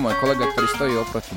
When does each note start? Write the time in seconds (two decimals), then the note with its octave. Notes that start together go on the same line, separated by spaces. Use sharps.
0.10 C#4 G6
0.26 C#4
0.43 G#4
0.58 G#4 F6
0.74 A#3
0.89 F4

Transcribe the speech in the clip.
môj kolega, ktorý stojí oproti